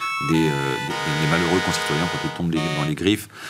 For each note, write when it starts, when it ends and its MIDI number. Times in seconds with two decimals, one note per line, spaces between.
0.01 0.28 85
0.01 0.28 88
0.33 0.89 71
0.33 0.89 81
0.89 2.43 56
0.89 2.43 59
0.89 2.43 70
2.56 2.86 54
2.56 2.86 75